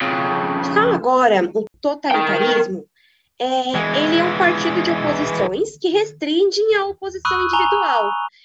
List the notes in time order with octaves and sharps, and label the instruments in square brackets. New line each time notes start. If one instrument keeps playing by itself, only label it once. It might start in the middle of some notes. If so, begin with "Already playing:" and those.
[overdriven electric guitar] F2 C#3
A#4 G5
[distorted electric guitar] E3 G#3
[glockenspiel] B5 C#6 D#6 E6 F#6 D#7
G#5 A#5 C#6 F7 G7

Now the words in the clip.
Já agora, o totalitarismo, é, ele é um partido de oposições que restringem a oposição individual.